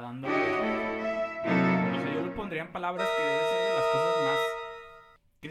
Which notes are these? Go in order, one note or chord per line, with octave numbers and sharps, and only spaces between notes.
D4 E4 F#4 G4 C#5 D#5
A3 E4 A4
E5
C3 F#3 A#3 D#4 E4 A4
A#2 C#4
A#4 E5 D#6